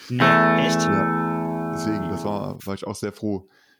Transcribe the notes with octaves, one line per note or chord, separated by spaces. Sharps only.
E2 A3